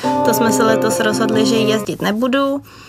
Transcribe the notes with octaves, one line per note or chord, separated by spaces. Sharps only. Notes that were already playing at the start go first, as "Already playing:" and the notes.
C3 D4
G#3
C3
F3
F3
C3
C3
G#3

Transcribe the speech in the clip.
to jsme se letos rozhodli, že jezdit nebudu